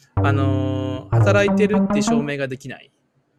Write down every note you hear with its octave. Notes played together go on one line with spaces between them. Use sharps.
G2
G#2
G2
A#2
G#2
G3
G3
G#3
A#3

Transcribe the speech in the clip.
あのー働いてるって証明ができない